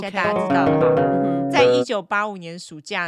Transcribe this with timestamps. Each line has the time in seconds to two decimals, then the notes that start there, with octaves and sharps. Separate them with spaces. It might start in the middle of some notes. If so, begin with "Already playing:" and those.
0.24 G#3
0.36 F#3
0.50 C#3
0.66 D#3
0.81 B2
0.97 C#3
1.58 B2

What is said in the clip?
现在大家知道了哈。嗯哼，在一九八五年暑假。